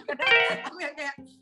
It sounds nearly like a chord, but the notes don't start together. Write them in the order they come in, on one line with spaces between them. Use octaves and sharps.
C5 G5 A#4 E5 F#5